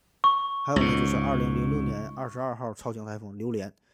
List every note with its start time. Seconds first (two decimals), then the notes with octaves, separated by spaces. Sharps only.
0.24 C#6
0.76 C#2 G#2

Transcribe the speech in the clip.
还有呢，就是二零零六年二十二号超强台风榴莲。